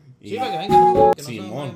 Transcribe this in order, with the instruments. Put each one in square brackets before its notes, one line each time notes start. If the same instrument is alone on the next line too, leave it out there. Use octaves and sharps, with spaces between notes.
[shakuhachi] G5
[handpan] F3 A#3 F#4 [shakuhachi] G#5
[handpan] A4 C#5 [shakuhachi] G#5